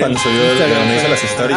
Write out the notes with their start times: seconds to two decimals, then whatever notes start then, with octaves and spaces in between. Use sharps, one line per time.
0.16 G#4 C5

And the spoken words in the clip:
Cuando subió el Instagram no hizo fue. las stories.